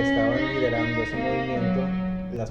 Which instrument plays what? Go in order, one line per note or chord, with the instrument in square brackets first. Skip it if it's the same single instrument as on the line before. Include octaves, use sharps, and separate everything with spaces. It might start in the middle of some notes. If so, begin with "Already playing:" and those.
Already playing: [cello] C#4
D#4
D#4
A#3
F#3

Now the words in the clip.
estaban liderando ese movimiento, las